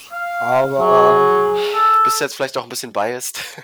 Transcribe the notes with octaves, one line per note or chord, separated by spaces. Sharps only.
F5
F#3 G#4
A4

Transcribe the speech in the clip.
aber bist du jetzt vielleicht auch ein bisschen biased?